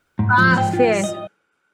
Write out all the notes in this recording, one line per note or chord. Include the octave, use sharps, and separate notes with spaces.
G#2
F3
G5
F4
D#5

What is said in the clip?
Ah, Fê.